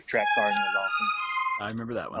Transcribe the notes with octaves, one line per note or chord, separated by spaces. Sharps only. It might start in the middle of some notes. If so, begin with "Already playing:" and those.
G#5
F6
D#6
C6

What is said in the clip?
track car, and it was awesome. I remember that one.